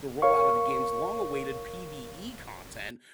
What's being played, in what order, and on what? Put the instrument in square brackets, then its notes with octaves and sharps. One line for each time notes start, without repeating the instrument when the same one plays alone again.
[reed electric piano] A#4 C#5 F5 C#6